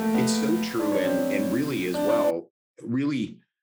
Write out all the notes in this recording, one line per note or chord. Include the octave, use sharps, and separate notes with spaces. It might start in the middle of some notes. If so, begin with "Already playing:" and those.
Already playing: A3 A#3
B3
D4
C#4
C4
D4
D4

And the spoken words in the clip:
It's so true, and and really as well, really